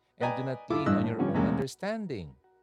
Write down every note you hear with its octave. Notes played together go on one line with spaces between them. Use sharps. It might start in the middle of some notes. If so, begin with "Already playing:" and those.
B4 D5 D#5 G5 G#5 A#5
E4 F4 A4 D6
G2 E3 D4 D#5 E6 F#6
A2
D3 F3 G3 C#4
E2 C3 G3 G#3 A#3 C#4